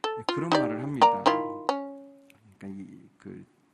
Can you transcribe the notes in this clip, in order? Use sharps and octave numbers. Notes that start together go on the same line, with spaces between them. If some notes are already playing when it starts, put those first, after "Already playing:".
A4
F4
D#4 G4 D5
A#3 D5 A#5
D#3 E4 F4
C#4